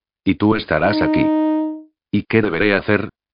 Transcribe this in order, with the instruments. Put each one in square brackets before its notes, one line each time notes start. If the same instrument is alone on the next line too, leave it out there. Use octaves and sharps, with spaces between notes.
[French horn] D#4